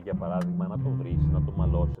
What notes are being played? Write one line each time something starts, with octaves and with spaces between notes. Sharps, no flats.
F3 G3
C3
F1 D2 D3 E3
C#2 A#2 E3